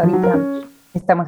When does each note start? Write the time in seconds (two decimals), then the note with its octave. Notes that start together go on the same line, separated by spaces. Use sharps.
0.03 F3
0.13 F#3
0.23 A#4
0.34 C#4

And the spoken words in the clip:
ahorita estamos